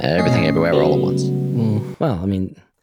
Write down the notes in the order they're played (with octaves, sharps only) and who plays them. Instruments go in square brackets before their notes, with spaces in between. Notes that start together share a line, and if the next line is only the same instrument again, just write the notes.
[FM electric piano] A2 C#4 D#5 C7
C#3 F#3 G3 A3 B3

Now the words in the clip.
Everything, everywhere, all at once. Well, I mean,